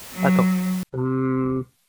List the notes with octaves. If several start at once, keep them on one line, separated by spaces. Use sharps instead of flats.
F#3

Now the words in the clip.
Attends. Hum,